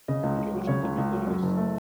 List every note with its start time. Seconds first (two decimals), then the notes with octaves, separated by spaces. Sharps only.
0.08 C#3 D#5
0.23 C#2
0.38 C#2
0.53 F#3
0.67 C#3 C#5
0.83 C#2
0.98 C#2
1.12 F#3
1.27 F#2
1.43 F#1
1.57 A3